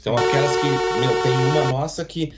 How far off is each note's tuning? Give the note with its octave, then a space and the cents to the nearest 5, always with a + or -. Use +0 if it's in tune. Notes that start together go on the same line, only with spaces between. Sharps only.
F#4 +0 A#4 -45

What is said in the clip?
São aquelas que, meu, tem uma nossa que.